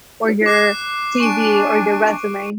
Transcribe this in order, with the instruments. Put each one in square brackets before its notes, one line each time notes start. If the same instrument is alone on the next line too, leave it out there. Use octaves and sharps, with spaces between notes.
[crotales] D6 F#6 C7
[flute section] D4 G#5 [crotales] C#6 D7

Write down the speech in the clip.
for your CV or your resume.